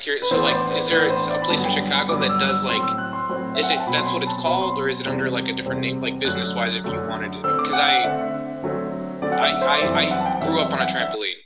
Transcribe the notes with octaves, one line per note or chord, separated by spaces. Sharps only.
B4
A2 E3 B3 D4 C5
D5
C5
B4
A2 E3 B3 D4 B4
C5
D5
B5
G2 D3 F#3 B3 A5
G5
B5
G2 D3 F#3 B3 D6
E6
E6
A2 F#3 C4 C6
E6
F#6
C6
A2 F#3 C4
E5
F#5
G5
A5
B2 F#3 C4 B5
C6
B5
A5
B2 F#3 C4 B5
C6
B5
E2 C3 G3 C4
E2 C3 G3 C4
F#2 D3 F#3 A3 F#6
F#2 D3 F#3 A3
D3 A3 C4 E6
D6
F#5
F#5
D3 A3 C4 E5
D3 F#3 A3 C4
D3 F#3 A3 C4 D5
F#5
E5
C5
D5
F#2 E3 G3 C4 E5
E5
F#5
A5
G5
F#2 E3 G3 C4 E5
E5
F#5
D4 E5